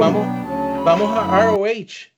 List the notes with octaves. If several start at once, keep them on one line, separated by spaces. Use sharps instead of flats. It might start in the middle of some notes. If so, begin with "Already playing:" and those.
Already playing: B2 F#3 B3 D4
G5
D2 C#3 F#3 C#4 A5
B5
F#2 D3 A3 E4